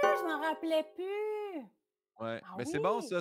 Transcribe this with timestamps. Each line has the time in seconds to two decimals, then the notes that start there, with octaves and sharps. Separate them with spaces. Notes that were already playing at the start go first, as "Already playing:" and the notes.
0.03 F#4 G#4 C5 G5 C#6